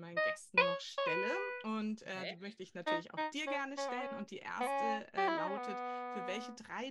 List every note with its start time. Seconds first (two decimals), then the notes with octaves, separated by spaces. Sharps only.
0.17 D#5
0.57 B4
0.61 C#5
0.98 C#5
1.07 B4
2.87 D#4
3.17 D#4
3.47 C#4
3.77 C#4
3.89 B3
4.00 C#4
4.60 B3
4.67 C#4
5.17 G4
5.28 E4
5.38 D#4
5.48 C#4
5.57 B3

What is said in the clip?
meinen Gästen noch stelle. Und äh, okay. die möchte ich natürlich auch dir gerne stellen. Und die erste äh, lautet, für welche drei